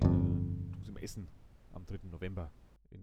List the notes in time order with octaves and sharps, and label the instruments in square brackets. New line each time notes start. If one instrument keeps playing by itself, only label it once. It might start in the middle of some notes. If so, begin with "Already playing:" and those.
[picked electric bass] G1 F2